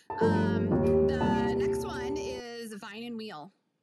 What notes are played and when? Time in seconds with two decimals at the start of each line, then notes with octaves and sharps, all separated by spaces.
0.10 A5
0.21 G1 G2 F3 A3 A#5
0.71 D#2 D#3 G3
1.21 C2 A#2 G3 A5